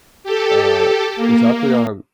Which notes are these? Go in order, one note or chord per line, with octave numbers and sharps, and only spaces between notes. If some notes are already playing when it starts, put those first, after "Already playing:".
G4 A4
A#3